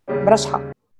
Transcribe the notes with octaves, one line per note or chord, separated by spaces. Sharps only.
D#2 C#3 G3 C#4 G4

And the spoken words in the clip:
مرشحة.